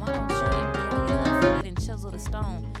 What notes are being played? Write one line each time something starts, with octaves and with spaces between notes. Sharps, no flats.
G3 C#4
G4 A#4
C3
G#4 C5
G3 G4 A#4
C4
C3 C#4
C4 D#4
C#3 C#4 F4